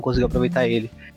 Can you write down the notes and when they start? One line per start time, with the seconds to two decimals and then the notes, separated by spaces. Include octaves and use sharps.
0.14 D#4
0.24 E3
0.33 F3